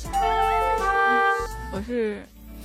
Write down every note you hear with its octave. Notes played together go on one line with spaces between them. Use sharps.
G5
A4 F5
G5
F5
C5
A#4
G4
A#4
A#4